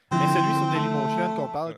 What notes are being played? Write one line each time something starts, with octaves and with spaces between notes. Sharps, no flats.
D3 F3 C4 E4
A3